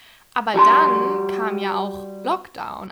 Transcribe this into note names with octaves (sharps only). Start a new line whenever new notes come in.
G3 F#4 A#5 C6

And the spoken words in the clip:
Aber dann kam ja auch Lockdown.